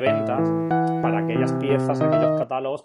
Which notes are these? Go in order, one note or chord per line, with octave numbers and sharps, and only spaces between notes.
A2 E5
E3
E3 F#5
E3
C3
C3
D#3 D#5
E5
D#5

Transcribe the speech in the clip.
ventas para aquellas piezas, aquellos catálogos